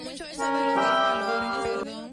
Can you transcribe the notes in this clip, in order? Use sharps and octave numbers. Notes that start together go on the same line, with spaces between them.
C#4 A#4
G3 E5 G5
A#3 F5